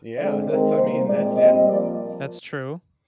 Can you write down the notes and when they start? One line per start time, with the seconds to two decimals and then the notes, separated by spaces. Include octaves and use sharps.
0.17 D3 G#3 C4 D5
0.48 D#3 G#3 C4 A#4
0.77 C3 G3 A#3 C5
1.07 A#2 G#3 C4 D5
1.38 A#2 G3 C4 D#5
1.67 F3 A#3 D5